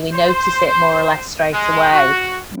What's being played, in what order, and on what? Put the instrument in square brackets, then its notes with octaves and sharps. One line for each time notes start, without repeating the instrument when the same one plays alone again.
[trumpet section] C5
G#3
F#4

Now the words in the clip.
We notice it more or less straight away. Mm-hmm.